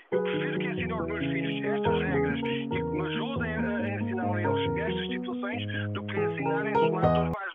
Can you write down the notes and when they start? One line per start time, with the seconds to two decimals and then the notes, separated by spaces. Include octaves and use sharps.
0.12 F#3 G#4 B4
0.33 D#3
0.55 F#3
0.77 E2
0.99 E3
1.20 C#3
1.41 G#3
1.64 G#3
1.85 E2 A#4
2.07 C#3
2.14 G#4
2.28 A#3
2.43 A#4
2.50 C#3
2.71 E2 A#4
2.93 D#3
3.15 A#3
3.36 E2
3.58 A#3
3.79 G#2
4.00 A#3
4.22 G#2
4.44 C#3 A#4
4.66 E2
4.87 F#3
5.09 B3
5.30 B3
5.52 G#2
5.74 G#2
5.95 G#2
6.16 E3 G#4
6.39 C#3
6.46 A#4
6.60 G#3
6.75 A#4
6.82 E3
7.02 E2 D#5 F#5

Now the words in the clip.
eu prefiro que ensinem aos meus filhos estas regras e que me ajudem a ensinar a eles estas situações do que ensinarem a somar 2 mais